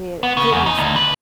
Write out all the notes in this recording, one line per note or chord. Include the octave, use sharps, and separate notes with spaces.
B3
C#3
E2
D#4
D2
B4